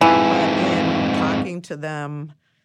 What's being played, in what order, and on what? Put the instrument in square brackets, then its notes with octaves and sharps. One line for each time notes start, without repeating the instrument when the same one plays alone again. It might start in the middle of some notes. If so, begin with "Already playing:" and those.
[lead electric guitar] F2 G#2 [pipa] E3